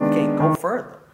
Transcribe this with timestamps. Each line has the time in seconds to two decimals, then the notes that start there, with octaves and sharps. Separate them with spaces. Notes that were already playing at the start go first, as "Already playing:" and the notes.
Already playing: D#3 G#3 B3 D4
0.40 D#3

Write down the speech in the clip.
We can't go further.